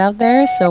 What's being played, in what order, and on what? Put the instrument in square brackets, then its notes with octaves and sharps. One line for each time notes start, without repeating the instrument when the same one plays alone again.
[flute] F#5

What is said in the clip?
out there. So